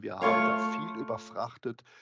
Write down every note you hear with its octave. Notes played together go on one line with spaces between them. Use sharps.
A3 F4 C#5 F5